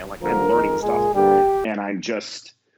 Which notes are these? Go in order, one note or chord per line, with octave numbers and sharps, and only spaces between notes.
G2 D3 F3 A#3 A#4
F2 D#3 G#3
A#2 G#3 G#4
G2 D3 G3 A#3 G4